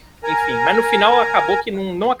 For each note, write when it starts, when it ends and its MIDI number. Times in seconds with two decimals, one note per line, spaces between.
0.24 1.60 70
0.24 1.60 80
0.24 1.60 82